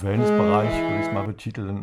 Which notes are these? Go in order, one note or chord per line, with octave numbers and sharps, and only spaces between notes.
G#3
E3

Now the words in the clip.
Wellnessbereich, würde ich es mal betiteln,